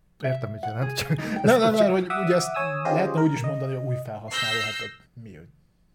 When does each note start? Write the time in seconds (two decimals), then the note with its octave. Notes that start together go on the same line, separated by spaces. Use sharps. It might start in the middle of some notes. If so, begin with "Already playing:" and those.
0.24 E5
0.63 F#5
0.82 G#4
1.18 D#4
1.36 G5
1.62 B4
1.74 E5
2.10 E5 F#5 D6 D#6
2.54 C#5 G#5 D#6 E6
2.85 C#4 F4 G4 G#4 C5 D#5
3.17 A#4
3.44 D#5
4.31 E6 F6 G6 A#6 C7